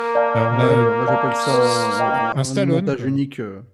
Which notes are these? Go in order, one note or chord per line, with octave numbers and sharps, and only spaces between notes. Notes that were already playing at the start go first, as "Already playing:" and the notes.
Already playing: A#3 A#4
D5 F5 A5
A#4
D5 F5 A5
B4
D#5 G5 B5